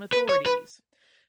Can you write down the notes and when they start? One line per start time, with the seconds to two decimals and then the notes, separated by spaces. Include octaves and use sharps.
0.13 B4
0.29 C#5
0.46 B4